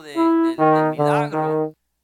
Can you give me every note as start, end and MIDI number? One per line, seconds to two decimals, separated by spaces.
0.16 0.48 64
0.59 0.89 51
0.98 1.24 50
1.34 1.63 51